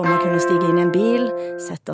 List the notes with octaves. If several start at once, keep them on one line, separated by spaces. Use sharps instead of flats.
F3 C5 E5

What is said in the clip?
om å kunne stige inn i en bil, sette